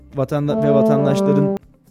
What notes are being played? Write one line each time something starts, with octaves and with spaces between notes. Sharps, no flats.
A3
G3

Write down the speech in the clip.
vatanda ve vatandaşların